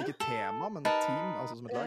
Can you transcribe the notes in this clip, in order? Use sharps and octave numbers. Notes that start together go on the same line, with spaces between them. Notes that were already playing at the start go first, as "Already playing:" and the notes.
A4
D#4 A#4 B4 A5